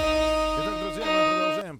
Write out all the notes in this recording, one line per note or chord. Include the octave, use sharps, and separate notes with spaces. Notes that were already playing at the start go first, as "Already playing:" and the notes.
Already playing: D#4
D#4